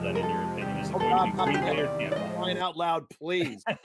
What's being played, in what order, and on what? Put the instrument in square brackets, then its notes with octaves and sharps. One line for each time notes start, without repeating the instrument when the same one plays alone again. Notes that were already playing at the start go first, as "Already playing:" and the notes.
Already playing: [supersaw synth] F2 C3 F3 G#3
[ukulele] A#4
A4
[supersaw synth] E2 C3 D#3 G3 [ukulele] G4
[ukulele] A4
A4
G#4
G4
G#4
C#5
D5
D5
[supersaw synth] A2 F3 G#3 [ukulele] D#5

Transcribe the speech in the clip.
Then, in your opinion, is it oh, going God, to be Green Bay or Tampa? Crying out loud, please!